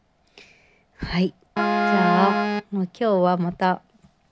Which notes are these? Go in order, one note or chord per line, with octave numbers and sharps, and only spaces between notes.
G#3 F4